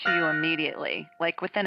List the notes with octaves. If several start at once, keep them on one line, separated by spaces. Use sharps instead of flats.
F5 F6 F#6 A6 A#6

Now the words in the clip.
to you immediately, like within